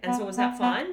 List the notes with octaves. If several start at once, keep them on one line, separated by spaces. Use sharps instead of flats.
B3
B3
B3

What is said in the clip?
And so was that fun?